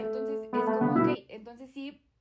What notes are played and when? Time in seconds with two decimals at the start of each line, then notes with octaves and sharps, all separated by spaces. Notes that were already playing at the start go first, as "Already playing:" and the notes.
Already playing: A3
0.53 A3 B3
0.67 A3
0.80 D3 B3
0.95 B2 E4